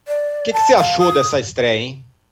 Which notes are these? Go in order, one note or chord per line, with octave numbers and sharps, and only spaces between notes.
D5
A5
F5
D#6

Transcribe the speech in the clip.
O que, que você achou dessa estreia, hein?